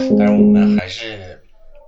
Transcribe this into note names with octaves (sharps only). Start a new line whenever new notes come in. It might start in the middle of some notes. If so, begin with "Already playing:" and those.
Already playing: C4
G#3
G#3